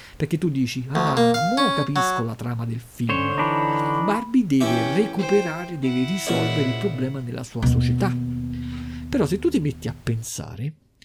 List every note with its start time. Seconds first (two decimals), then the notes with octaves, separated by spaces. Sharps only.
0.95 D2
1.17 A#3
1.34 F5
1.57 C#4
1.96 F#3
3.09 D3 C#4 C5 C#5
3.38 E3 D4 D#4 B5
4.61 E3 C#4 E4 G4 G5
5.18 C5 G5
5.83 E4 F#5
6.27 C#2 A#2 F#4
7.62 D#2 B2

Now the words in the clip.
perché tu dici ah mo capisco la trama del film. Barbie deve recuperare, deve risolvere il problema nella sua società. Però se tu ti metti a pensare